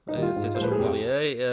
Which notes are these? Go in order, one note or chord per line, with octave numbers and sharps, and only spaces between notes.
D#4
D#3 G3
F4
G#2
C5
F3 G#3 B4
G#4
F2 G4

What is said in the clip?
i situasjonen Mm, de er i.